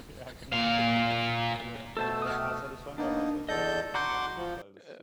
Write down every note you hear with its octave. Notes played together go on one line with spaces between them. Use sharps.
A#2 F5
B2 A3 A4 C5 A5
D#6 F6
A#3 B3 D4 D#4
E2 A4 D5 D#5 G6
F#4 F#5 A#5 C6 D6 G6
F3